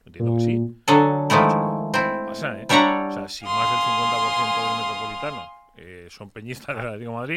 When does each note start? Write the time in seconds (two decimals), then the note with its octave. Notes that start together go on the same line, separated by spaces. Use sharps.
0.19 A#2
0.88 D3 F#3 G#4 A4
1.30 D#3 F3 G#3 A3 E4
1.94 C4 E4
2.69 G3 D4 C#5 E5 F#5 A#5
3.45 F5 G#5 C6 D#6